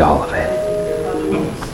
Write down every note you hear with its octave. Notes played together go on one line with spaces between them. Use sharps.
B4
D#5
G#4
A#4
D#4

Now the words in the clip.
all of it.